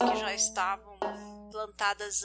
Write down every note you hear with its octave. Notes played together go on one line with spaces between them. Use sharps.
B3
A3
G#3